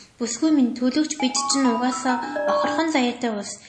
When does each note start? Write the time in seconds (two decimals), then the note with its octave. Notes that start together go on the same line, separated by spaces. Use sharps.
1.20 G#5
1.36 C#6
1.50 D#6
1.64 B5
1.92 E6
2.09 A#5
2.23 D4
2.36 D5
2.49 C#6
2.64 D4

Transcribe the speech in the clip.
Бүсгүй минь төлөвч бид чинь угаасаа охорхон заяатай ус.